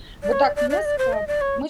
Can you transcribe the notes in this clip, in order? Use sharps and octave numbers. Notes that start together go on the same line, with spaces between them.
D5
C#5
D5
D5
D5
D#5
D5
C5
D#5
D5
C#5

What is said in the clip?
Вот так мозг... А, мы